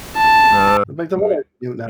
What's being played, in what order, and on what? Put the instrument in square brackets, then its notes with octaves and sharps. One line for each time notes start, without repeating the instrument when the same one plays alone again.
[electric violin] A5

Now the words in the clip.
Eh, Daar ben ik dan wel even benieuwd naar.